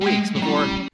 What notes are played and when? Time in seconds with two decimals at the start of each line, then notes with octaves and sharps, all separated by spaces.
0.01 G3
0.06 G#3 A3
0.35 F#3
0.42 G3 C#4 E4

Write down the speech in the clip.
weeks before